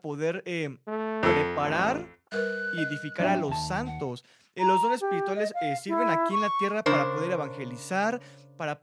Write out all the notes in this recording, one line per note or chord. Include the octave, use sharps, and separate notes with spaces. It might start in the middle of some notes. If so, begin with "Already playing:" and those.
A3
F2 A4
A1
G3 A#4 B4 F#6
D#5
F#3 D4 F#4 D5 E5 G5
D#2 A5
F#5
A#5
G4
D#5
F5
E4
C#6
C#3 D4 A#4 C5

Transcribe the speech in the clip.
poder eh, preparar y edificar a los santos. Eh, los dones espirituales sirven aquí en la tierra para poder evangelizar, para